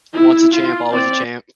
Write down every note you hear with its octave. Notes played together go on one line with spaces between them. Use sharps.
E4
F4
C4 D5